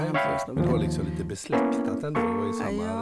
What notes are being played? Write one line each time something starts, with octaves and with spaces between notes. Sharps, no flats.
C#5 E5 F5 G5 B5 C#6
D#2 F3
A#3 B3 C#4 E4
A#3 A4 C#6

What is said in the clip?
han just det. föreslog Men det var liksom lite besläktat ändå. Det var i samma Ja,